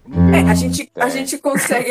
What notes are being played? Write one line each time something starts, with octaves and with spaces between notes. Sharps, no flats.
F2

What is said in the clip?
Meu Deus. É, a, gente, a gente consegue.